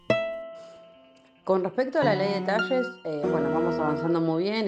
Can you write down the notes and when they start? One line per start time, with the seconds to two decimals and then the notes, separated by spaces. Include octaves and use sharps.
0.10 E5
2.02 D3 F#3 F#4 B5
2.59 F6
3.24 E2 F#3 A#4 E5